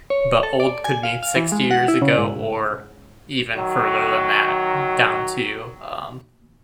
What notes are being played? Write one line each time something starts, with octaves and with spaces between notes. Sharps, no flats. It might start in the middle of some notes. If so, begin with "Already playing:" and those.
C#5
A4
D5
G#5
F5
F5
E3
G#3
F#5
E4
C#3
G#2
D#3 F#3